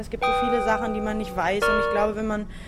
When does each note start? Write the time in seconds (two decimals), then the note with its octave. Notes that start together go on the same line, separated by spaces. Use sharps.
0.22 B4 G5 D#6
1.62 A#4 D5 C#6 F6